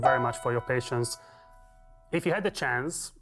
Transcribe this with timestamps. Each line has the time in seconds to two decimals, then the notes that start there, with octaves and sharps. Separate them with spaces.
0.03 E5 F#5 B5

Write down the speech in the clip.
very much for your patience. If you had the chance